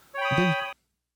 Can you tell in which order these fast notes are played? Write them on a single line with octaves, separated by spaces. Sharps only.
C#5 G5 B5 D#6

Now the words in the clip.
Entende?